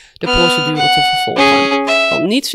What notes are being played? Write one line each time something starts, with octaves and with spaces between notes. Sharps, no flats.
B3 F6
F#5
C#4 G#4
E5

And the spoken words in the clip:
de procedure te vervolgen. Want niets